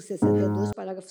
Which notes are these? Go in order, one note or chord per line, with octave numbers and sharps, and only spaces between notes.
G#2